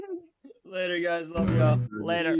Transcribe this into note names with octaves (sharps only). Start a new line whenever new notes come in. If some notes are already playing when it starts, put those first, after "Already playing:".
G3
C#3
B2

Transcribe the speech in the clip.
Later, guys. Love y'all. Later.